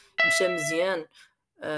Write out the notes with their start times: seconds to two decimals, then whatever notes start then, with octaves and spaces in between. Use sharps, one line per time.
0.20 E5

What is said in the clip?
مشى مزيان